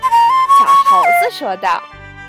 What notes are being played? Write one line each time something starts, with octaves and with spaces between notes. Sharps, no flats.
C6
A#5
C6
C#6
C#6
C#6
F5